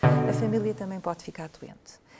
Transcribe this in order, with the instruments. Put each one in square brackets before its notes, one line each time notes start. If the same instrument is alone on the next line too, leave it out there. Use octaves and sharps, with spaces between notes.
[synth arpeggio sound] B2 D3